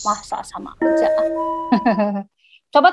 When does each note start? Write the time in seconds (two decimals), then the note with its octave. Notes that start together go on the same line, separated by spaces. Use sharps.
0.82 E4 C#5 D#5
1.37 B5